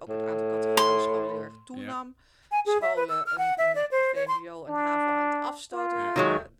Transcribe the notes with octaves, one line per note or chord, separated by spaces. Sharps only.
A2
C6
G#5
G#4
E5
B4
E6
F6
F#5
E5
D5
C5
C#5
C6
D4
F4
D#3 F#3 G#3